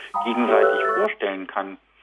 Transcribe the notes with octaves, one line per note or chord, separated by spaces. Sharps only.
F5 G5 A#5 B5 D#6
F#4 G4 A4 C#5 E5 G5
B4 F5 E6 F#6
C#6 A6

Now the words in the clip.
gegenseitig vorstellen kann.